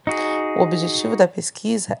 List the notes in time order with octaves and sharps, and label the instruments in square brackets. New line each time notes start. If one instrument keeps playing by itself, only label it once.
[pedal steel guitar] D#4 F#4 G#4